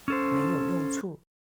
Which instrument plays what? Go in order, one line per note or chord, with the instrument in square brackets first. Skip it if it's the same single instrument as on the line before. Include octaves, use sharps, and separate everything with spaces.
[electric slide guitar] C#4 A4 C5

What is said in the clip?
没有用处。